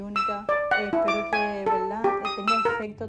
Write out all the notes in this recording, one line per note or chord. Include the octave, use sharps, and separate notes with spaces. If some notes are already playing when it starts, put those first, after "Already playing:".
E6
D5
F#5
E4
D6
G#5
A4
G4
D#6
E6
A#4